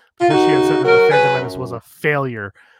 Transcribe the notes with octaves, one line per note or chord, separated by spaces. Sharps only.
F4
D#2 D#4 F#4
C#3
F#3 F#4 A#4
F#3 G#4 B4
F#2